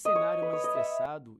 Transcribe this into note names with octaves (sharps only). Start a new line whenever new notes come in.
D#5
C#5
B4
C#5
D#5
E5